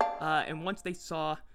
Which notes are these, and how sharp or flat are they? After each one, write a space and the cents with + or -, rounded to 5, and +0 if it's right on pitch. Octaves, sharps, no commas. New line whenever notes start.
D4 +0 F5 +0 A5 +0